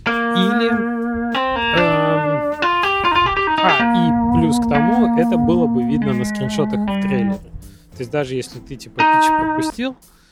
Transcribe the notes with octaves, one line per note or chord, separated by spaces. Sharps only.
A#3
C4
A#3
D4
F4
G4
F4
D#4
F4
G4
G4
D#4
D#4
G4
A#3
A#3
G#3
G3
D#4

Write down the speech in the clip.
Или... Эм, а, и плюс к тому, это было бы видно на скриншотах в трейлере. То есть даже если ты типа пич пропустил,